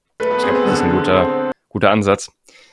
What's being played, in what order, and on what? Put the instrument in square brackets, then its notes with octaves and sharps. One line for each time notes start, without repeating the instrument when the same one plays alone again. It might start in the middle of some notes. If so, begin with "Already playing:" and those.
[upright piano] A3 [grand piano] B4
[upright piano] B3
[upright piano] C4 [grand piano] G#4
[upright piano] B3
[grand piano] D3
D3
C4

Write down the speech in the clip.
Ich glaube, das ist ein guter, guter Ansatz.